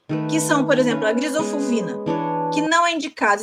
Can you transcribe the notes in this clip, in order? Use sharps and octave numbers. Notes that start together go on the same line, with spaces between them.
D#3 A3 B4
C#4 B4
G#3 B3 G#4 B4
E3 D4 B4 C#5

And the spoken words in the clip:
que são, por exemplo, a grisofulvina, que não é indicada.